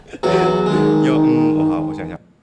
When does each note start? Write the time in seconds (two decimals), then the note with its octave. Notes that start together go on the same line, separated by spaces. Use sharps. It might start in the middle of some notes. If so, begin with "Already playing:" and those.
0.23 E2 F#3 F#4
0.66 D#3 G#3